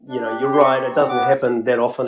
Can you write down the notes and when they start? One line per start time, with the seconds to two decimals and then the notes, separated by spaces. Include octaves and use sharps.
0.09 D4
0.25 G4
0.42 G4
0.53 C6
0.58 C4 C#6
0.75 D#4
0.92 C4
1.08 B3 D6